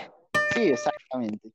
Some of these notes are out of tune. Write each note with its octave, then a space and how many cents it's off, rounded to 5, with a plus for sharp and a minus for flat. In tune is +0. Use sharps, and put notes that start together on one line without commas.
D5 +35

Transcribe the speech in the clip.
Sí, exactamente.